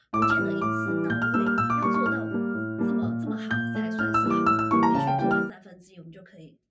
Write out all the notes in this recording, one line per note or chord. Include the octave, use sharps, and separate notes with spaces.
A2 D6
E6
F6
E3 G3
A2 D6
E3 G3
A#2 G6
F6
G3 A#3 E6
F6
A#2 E6
D6
G3 A#3 C#6
C#6
A2 F6
G3 A#3
A2
G3 A#3
A#2
A3
A#2 G6
A3
A2 F6
E6
E3 G3 A#3
D6
A2 E6
E6
E3 G3 A#3 C#6
A#5
C#3 A5
G5
E3 G3 A#3 G5
F6